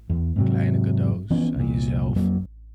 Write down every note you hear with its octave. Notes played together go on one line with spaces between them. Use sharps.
E2
G#2 C3 F#3
E3 F3 B3 C#4
C2 A#2
F2 F#3 A#3